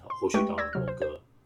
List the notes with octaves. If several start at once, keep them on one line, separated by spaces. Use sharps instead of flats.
C6
G#3 A3 G4 B4 G5 C#6
D5 E6 G#6 A#6
C3 F#3 F6
C5
C5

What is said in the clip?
哦或许到了某个